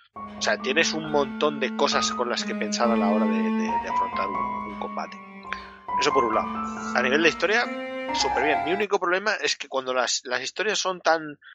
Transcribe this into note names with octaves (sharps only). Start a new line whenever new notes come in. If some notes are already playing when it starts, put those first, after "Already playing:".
G#3 C#6
C#6
A3 D6
F#6
A3 F6
D#6
G#3
A3
A#3 A#5
B5
G#3 C6
C#6
G3
C6
G3 B5
C6
A3 D6
E6
A3 F6
E6
A#3
C4
D4 A#5
G#5
G5
F5
E4 F5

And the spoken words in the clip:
O sea, tienes un montón de cosas con las que pensar a la hora de, de, de afrontar un, un combate. Eso por un lado. A nivel de historia, súper bien. Mi único problema es que cuando las, las historias son tan